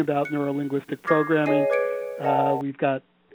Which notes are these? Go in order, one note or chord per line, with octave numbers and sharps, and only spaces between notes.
F#6 C#7
D6 F6 G#6 A#6 C7
G#4 C#5 D#5 G#5 C7 D#7
B4 D6 G#6 C#7 D7
A#4 D5 D#5 F#5 A5